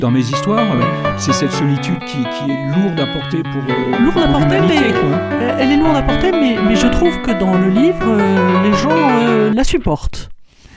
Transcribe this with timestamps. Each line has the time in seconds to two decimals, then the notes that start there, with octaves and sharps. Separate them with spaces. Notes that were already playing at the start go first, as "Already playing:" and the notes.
0.09 D3
0.33 D3 C#5
0.57 A3 D5
0.81 D3 C#5
1.05 G2 D5
1.29 F#3 C#5
1.53 C#3 A4
1.77 B3
2.01 B3
2.25 E4
2.49 E4
2.73 E3
2.97 C#4
3.21 C#3
3.45 C#3
3.69 B3 A4
3.93 G3 G4
4.17 E4 F#4
4.41 D3 E4
4.54 E4
4.59 F#4
4.65 F#2
4.77 G4
4.89 A3
4.95 F#4
5.13 G2 E4
5.31 D4
5.37 G2
5.49 E4
5.61 G4
5.85 C#3 E4
6.09 A3 D4
6.33 A3 E4
6.56 F#3 F#4
6.66 E4
6.74 D4
6.81 B3 E4
7.05 B3
7.28 B3 E4
7.47 E4
7.53 E3 F#4
7.76 E3 E4
8.00 G2 F#4
8.19 A4
8.24 G2
8.37 B4
8.49 G3
8.54 C#5
8.72 D3 C#5
8.90 B4
8.96 D4
9.09 A4
9.21 D3
9.27 F#4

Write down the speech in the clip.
dans mes histoires. Euh, Oui. C'est cette solitude qui, qui est lourde à porter pour, euh, Lourde pour l'humanité. hein. Elle est lourde à porter, mais, mais je trouve que dans le livre, euh, les gens euh, la supportent.